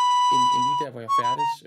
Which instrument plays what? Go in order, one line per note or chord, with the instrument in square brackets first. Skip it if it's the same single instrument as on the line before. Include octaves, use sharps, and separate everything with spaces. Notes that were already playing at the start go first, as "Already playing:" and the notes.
Already playing: [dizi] B5
C#6
B5
A#5